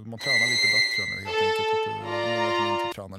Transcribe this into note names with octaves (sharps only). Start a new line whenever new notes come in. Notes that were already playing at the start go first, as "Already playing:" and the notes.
B6 C7
A4
F4 D5 A#5